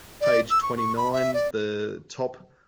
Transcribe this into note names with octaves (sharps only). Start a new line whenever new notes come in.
D5
E6
C#6
C#6
B5
E5
D5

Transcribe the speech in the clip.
page 29 the top